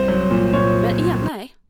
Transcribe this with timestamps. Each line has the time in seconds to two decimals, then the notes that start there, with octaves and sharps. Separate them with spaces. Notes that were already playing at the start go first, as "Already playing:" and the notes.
Already playing: C2 C5
0.08 F#3
0.31 A#2
0.53 A#2 C#5